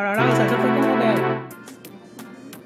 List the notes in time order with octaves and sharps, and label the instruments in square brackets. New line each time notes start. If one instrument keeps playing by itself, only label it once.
[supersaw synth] C3 A3 E4 F#4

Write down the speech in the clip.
bla, bla. O sea, eso fue como que.